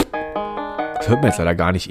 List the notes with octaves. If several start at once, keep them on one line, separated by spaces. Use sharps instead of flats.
D#3 G#5
G#3
D4
D#3 F#5
D#3 F#5
G#5
G#3
F#5